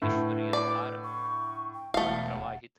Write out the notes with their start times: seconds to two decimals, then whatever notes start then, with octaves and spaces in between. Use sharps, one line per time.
0.02 A2 D3 A3 B4
0.53 D5
1.03 C#6
1.75 G5
1.94 E1 A3 F5 F#5